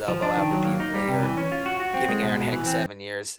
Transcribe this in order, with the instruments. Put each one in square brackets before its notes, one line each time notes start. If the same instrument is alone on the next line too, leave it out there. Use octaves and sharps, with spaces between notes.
[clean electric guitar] F3
D4
D#3
F#3
A#3
D#4
G3
C3
E3
C#4
F4
F#4
F#4
C4
G#3
B2
B2
E3
C4